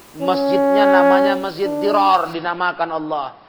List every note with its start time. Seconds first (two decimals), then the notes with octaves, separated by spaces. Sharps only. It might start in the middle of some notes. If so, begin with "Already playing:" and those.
0.22 C#4
1.64 D4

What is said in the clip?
masjidnya namanya Masjid Dirar dinamakan Allah.